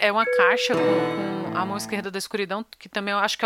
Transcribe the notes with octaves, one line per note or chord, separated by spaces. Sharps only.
B4 G#6 C#7
B2 D3 E3 D#4 F#5
A2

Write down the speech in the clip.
É uma caixa com, com A Mão Esquerda da Escuridão, que também eu acho que